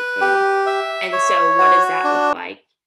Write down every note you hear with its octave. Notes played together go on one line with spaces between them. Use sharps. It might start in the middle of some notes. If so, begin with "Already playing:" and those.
Already playing: B4
G4
E5
C#5
F#4
D4